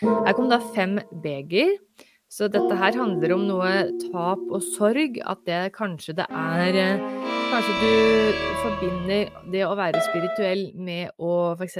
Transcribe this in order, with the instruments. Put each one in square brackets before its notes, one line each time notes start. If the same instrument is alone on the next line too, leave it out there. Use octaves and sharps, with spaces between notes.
[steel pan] G#3 A3 A#4 C5
[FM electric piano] A#3 F4 F#4
[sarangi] G#3 [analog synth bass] C4
[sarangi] A#3 [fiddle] E4 D5
[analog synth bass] D#1 [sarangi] C#5
[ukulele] E5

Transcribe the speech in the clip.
Her kom da fem beger. Så dette her handler om noe tap og sorg, at det kanskje det er eh, Kanskje du forbinder det å være spirituell med å f.eks.